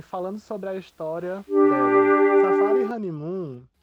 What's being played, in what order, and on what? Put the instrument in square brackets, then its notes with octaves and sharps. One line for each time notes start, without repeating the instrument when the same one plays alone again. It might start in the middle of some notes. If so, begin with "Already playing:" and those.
[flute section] D4 G4